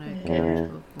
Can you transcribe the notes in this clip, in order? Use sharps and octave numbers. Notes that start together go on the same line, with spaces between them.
E2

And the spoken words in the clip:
Yeah.